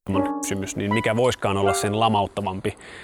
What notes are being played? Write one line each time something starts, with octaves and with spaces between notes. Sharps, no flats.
C#4 D4 A#4
B5
G4 F5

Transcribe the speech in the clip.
kysymys, niin mikä voiskaan olla sen lamauttavampi